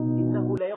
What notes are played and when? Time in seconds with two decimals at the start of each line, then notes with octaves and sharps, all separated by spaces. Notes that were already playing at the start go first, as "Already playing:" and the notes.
Already playing: B2 D#4 F#4
0.22 F#4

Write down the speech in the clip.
إنه